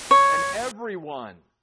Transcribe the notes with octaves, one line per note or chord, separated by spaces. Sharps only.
C#5